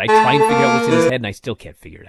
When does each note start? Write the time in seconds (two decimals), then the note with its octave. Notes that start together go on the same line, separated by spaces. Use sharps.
0.08 A3
0.40 A3
0.49 A#3
0.90 E3